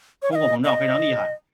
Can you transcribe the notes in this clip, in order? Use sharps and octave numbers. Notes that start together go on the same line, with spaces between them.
C#5
F5
D#5
D#5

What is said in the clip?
通货膨胀非常厉害